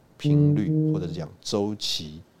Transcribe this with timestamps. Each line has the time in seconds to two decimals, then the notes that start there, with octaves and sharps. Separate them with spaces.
0.24 D3
0.67 D#3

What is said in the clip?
频率，或者是讲周期，